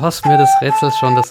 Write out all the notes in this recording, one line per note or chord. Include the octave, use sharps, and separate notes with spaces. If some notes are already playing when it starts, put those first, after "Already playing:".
A5
G5
A5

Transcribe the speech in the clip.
hast mir das Rätsel schon, das